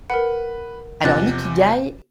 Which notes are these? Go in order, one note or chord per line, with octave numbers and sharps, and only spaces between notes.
A#4 B4 F#5
E2 C3 F3 D#5 F#6 A6